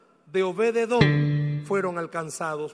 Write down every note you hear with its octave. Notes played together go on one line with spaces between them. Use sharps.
D3